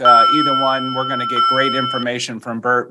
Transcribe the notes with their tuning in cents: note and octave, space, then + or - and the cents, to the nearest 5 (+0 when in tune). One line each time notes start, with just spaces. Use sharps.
E6 +35
E6 +35